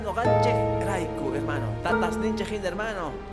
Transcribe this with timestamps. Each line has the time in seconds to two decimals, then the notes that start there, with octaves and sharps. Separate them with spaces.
0.24 A2 G#3 G#4 A4 D#5 F5
1.89 A3 A#4 D6 F6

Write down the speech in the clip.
no ganche raiku, hermano. Tatas ninche hermano.